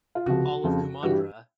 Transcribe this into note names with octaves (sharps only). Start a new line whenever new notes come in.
F4
C#2 C3 F3 F#4
F2 C#3 F3
G2 E3 G3 F#4
G4